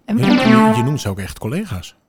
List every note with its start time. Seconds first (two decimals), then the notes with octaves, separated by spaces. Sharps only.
0.23 G3
0.30 D4
0.38 C4
0.45 A3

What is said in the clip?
En, en je, je noemt ze ook echt collega's.